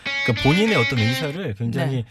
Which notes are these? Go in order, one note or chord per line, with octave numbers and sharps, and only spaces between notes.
C#4
D4
C#4
C4